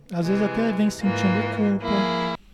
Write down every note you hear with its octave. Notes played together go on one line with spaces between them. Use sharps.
C3 E3 G#3
G#2 E3 A#3 F4
F3 A#3 E4 G#4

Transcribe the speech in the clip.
Às vezes até vem sentindo culpa.